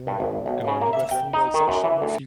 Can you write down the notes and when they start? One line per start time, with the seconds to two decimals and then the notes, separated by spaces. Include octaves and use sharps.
0.07 G2
0.20 G#1
0.46 B1
0.67 C#3
0.81 A#3
0.93 E5
1.11 G5
1.33 D#4
1.54 D#3
1.68 F#2
1.84 E3
2.02 D2